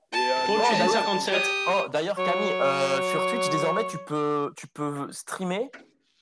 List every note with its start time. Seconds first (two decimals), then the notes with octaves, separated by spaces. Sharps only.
0.13 A5
1.28 G4 D#6
2.17 F#3 C#5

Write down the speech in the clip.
Et, euh, Prolo non, Cuisine d'ailleurs, 57. Oh, d'ailleurs, Camille, euh, sur Twitch, désormais, tu peux, tu peux streamer